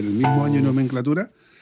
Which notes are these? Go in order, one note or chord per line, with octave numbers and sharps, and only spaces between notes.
A2 A3 F5 F#5 A5 B5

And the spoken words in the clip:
en el mismo año de nomenclatura